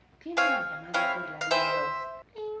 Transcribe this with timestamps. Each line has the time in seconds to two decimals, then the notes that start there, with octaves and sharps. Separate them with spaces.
0.37 C4 F4 G#4 C#5 F5
0.94 C4 E4 G#4 C#5 F5
1.41 F5
1.51 C4 E4 G#4 C5 E5